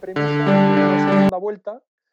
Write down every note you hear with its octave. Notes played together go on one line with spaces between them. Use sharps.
D3
G3 D4
D3
G3 D4